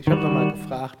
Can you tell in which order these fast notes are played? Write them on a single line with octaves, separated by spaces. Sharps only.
D#3 G3 F#4